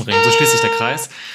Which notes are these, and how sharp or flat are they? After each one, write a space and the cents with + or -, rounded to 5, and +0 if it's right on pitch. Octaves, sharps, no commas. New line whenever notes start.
A#4 -25